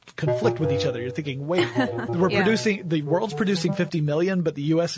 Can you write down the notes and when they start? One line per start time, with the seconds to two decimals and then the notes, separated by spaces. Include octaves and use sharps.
0.27 B2
0.44 A#2
0.61 G2
1.59 A#2
1.76 B2
1.87 G2
1.92 A#2
2.08 A#2
2.20 G2
2.32 A#2
2.44 B2
3.06 C#3
3.32 D3
3.56 E3
3.68 G3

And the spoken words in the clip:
conflict with each other. You're thinking, wait, we're yeah. producing, the world's producing 50 million, but the U.S.